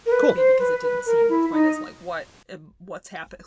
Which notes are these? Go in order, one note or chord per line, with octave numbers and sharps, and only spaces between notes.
A#4
B4
C5
B4
B4
A#4
E4
D#4